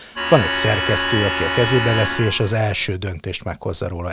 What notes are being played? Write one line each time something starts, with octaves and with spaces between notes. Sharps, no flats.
D#2 C#4 F4 F#4 C#5 B5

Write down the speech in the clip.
Van egy szerkesztő, aki a kezébe veszi, és az első döntést meghozza róla.